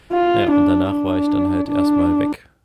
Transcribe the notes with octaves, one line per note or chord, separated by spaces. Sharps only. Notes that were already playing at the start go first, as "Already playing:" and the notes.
F4
D4
D4
D4